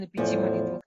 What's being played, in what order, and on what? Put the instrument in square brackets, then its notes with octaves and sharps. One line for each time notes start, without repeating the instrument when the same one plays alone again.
[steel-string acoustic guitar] E2 F3 [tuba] A2